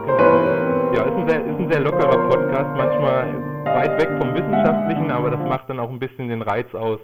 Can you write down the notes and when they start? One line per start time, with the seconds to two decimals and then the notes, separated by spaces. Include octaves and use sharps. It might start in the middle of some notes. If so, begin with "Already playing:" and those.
Already playing: A2 G3 A#4
0.08 C5
0.18 E3 B4 C#5
0.61 C4
1.05 A#3
1.49 D3
1.92 F3 C5
2.00 C#5
2.08 A#4 C5
2.36 D3
2.79 A#3 C5 D5
3.22 D3
3.66 G3 D#5 F5
4.09 D3
4.53 G#3 E5 F#5
4.96 D3
5.40 F3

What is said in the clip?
Genau, richtig. Ja, ist ein, sehr, ist ein sehr lockerer Podcast, manchmal weit weg vom Wissenschaftlichen, aber das macht dann auch ein bisschen den Reiz aus.